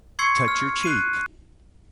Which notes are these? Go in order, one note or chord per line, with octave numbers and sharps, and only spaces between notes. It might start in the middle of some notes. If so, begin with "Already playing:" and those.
C6 C#6 E6 G#6 C7 C#7
F6
F#6 C7 D#7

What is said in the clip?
touch your cheek.